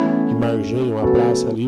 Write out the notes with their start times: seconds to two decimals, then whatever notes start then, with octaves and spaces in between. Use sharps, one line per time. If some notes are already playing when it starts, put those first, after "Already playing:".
Already playing: E3 A3 B3 C#4 E4 A4
1.02 C#3 F#3 A3 B3 F#4 A4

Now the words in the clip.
Que margeiam a praça ali.